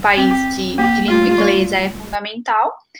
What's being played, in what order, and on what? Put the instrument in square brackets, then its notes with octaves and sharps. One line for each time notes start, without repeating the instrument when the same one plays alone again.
[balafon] C4 [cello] G4
[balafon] A#3 [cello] G4
[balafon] A3 [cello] F4
[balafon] G3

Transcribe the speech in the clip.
país de, de língua inglesa, é fundamental.